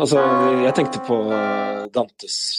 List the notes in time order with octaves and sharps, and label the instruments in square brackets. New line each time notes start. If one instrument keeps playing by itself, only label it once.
[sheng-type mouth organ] B3 C#4 F4 C#5 F#6
C4
C4 D5 E5 D6 F6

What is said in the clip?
Altså, jeg tenkte på Dantes